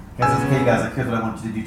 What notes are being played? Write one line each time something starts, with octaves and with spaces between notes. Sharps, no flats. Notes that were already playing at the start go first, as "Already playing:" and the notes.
C#3 B3 C#4 G#5 E6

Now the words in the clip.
He says, okay, guys, like, here's what I want you to do.